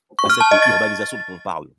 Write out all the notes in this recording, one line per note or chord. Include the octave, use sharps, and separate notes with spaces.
C#6
F6
A5
D#5
A6